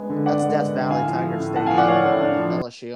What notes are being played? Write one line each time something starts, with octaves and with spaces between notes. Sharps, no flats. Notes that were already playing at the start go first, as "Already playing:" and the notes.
Already playing: G#3 B3 D4 G#5
D3
D4 D5 F#5
G#3
B3
D3
A2 F5 G#5
F3
A3
A2
A2 F#5 A5
F5 G#5
F3
D5 F#5
A3 C#5 F5
A2
D4
F3